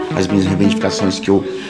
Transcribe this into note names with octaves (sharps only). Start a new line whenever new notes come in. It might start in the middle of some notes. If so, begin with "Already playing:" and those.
Already playing: D#4 F#4
D#3
D#3
D#3
A3
A3
A3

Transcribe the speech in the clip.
as minhas reivindicações que eu,